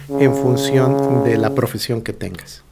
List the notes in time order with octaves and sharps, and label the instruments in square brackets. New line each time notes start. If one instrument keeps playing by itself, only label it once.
[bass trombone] C#3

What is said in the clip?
en función de la profesión que tengas.